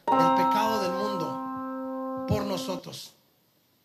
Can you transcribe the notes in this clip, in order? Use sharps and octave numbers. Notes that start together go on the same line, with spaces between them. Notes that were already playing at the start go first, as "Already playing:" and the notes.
C4 A#5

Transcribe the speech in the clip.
del pecado del mundo por nosotros.